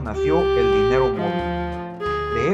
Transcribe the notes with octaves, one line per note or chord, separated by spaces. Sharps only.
G4
F3
G#4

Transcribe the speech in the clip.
nació el dinero móvil. De